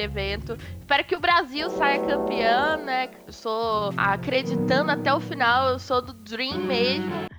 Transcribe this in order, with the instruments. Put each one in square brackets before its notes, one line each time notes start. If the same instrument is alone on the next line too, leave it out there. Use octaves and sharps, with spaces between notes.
[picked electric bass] C#2
G#1
F1
[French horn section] A2 F#3 G3 A3 B3
[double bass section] A2 C3 F3 A3
A#2 D#3 F#3 B3
A#2 B3
F#2
[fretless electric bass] G2 [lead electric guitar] F#3 F#4
[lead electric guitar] D#2 A4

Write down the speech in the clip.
evento. Espero que o Brasil saia campeão, né? Eu sou acreditando até o final, eu sou do Dream mesmo.